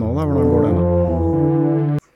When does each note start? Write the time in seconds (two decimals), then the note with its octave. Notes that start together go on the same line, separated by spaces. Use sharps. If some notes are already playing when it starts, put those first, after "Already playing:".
Already playing: F2
0.31 D3
0.59 G2
0.68 F2 F3
1.07 E2 E3
1.19 F2
1.33 D3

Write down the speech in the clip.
nå, da? Hvordan går det, da?